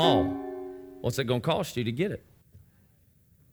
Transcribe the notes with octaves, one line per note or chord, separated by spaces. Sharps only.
C#4 F#4 G4 D#5 F#5 G#5